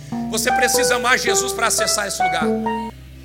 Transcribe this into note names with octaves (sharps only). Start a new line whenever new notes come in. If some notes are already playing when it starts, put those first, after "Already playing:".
A#3
G5
B4
G4
E5
F#5
A3
A#5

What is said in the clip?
Você precisa amar Jesus para acessar esse lugar.